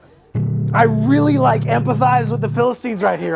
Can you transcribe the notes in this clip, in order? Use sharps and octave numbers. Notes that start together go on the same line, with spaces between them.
A#2 D3 F#3 A3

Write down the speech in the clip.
I really like empathize with the Philistines right here.